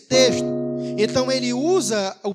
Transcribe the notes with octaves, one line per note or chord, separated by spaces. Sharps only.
C#3 B3 F4 D#5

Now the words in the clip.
texto. Então ele usa o